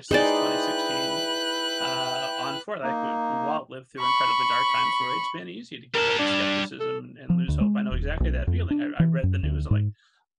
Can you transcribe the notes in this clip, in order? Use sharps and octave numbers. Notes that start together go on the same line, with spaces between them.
D#4 E4 G#4 B4 C5 D5 G5 F#6
A#3 D#4
B5 C#6
G3 A#4 A5
D4
A4
F3
D2
G#3
D#1
B1
F2
D4
E3
F#2
D2
G#2